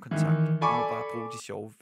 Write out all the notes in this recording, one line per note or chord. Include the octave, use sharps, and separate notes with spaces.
D#3 E3
A4 D5 G#5 B5 C#6 D6